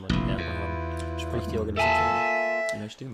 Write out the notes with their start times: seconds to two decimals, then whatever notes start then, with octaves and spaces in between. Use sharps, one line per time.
0.09 F1 A#1 E4 F4 B4
0.38 E2
1.77 A#3 F4 A4 E5 G#5 A5